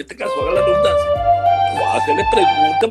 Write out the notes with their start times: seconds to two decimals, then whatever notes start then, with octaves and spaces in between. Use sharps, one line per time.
0.23 C5
0.53 D5
1.16 F5
1.46 G5
1.76 A5
2.38 G5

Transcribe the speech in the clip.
este caso haga la redundancia. Tú vas a hacerle preguntas